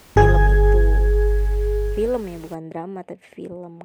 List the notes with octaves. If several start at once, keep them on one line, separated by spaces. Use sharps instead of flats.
G1 G#4 G#6